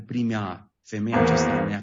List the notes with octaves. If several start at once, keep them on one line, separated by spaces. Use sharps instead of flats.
G#1 E2 A#3